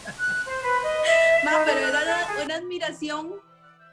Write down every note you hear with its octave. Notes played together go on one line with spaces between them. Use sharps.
F#6
C5
B4
D#5
E5
D#4
A4
F#6
A4
G#4